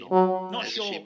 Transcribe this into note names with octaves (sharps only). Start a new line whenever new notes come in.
F#3